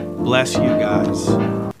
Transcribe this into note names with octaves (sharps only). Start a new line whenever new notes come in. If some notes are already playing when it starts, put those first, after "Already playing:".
Already playing: G2 F3 A3 D5
G2 F3 A3
A1 G2 F3 A3 D#4 D#5
A1 G2 F3 A3 D#4
A1 A2 G3 A#3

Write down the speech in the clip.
bless you guys.